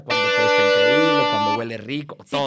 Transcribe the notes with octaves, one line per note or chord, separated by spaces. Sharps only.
D4 B4